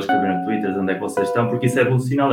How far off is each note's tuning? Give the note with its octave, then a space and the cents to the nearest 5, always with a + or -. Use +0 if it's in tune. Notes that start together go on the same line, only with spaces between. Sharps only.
C#4 -20 F#5 +0
B4 +0 F5 +0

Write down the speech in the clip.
escrever no Twitter onde é que vocês estão, porque isso é bom sinal.